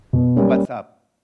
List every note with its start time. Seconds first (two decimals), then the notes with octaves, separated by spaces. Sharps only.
0.13 B2
0.36 G3 A#3 C#4